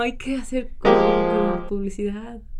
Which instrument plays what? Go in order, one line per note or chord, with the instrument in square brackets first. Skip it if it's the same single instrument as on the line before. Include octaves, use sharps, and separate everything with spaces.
[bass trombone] F3 [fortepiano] G#3 A#3 G4